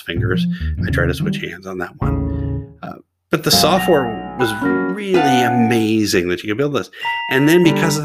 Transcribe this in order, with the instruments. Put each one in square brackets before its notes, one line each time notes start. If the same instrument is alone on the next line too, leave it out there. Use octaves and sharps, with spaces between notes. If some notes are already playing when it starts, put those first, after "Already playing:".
[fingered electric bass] C2 G#2 B2
F3
D#2
A1 F#2 A#2 F3
D#2 C3 D#3 C#4
D#3 F#3 G3
[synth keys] A1 D#2 A2 C#3
[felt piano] B1 [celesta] F5
[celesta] F#5 A#6 F7
G5 B5 F#6
[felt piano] F#3 A#3 C#4 [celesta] B5 F6 A#6
[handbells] C#4 F#5 [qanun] B4 F5 A5
[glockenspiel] A#5 B6 F7
[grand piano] D3 G3